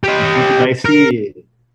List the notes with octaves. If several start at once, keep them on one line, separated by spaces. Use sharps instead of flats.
G4 D#5
A#4